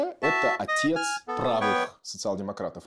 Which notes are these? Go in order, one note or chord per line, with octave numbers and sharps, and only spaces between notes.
F#4 E5 A5
D#5 D#6
G#5 F6
B3 A4
B3 B4 C#5 G5 C#6